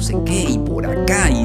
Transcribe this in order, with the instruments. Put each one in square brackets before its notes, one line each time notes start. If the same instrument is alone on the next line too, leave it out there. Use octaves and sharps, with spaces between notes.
[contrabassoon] F#3
E3
D3
E3
F#3